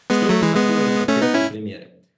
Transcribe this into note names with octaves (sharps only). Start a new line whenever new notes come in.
G#3 B3
F#3 A3
E3 G#3
G#3 B3
A3 C#4
B3 D#4
C#4 E4